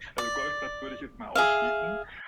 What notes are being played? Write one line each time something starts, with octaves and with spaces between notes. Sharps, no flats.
D5
G#4 E5 F5